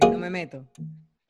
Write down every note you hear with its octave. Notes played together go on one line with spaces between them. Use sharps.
F#3 G#3 A#3 F4 G#4